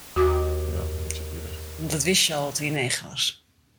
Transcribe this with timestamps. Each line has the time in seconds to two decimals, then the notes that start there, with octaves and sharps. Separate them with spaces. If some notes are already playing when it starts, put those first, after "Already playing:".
0.16 D#2 F#4 D6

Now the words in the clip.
ja, een beetje die richting. Dat wist je al toen je negen was?